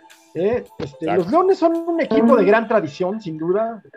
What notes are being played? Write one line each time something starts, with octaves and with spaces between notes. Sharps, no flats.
A3
A#3
C#4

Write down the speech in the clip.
Eh, este, los Leones son un equipo de gran tradición, sin duda.